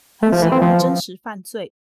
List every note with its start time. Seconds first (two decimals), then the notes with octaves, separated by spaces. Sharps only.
0.23 A3
0.32 F3
0.42 E3
0.52 C4
0.62 F3